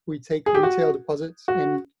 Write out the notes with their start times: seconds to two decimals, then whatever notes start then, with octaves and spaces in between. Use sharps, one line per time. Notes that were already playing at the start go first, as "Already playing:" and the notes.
0.46 G#4
0.55 G4
0.63 F#4
1.48 F#4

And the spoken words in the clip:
We take retail deposits and